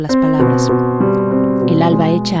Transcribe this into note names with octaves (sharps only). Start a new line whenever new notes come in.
C4
B2
B2
G3
C4
B2
G#3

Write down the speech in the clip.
las palabras. El alba hecha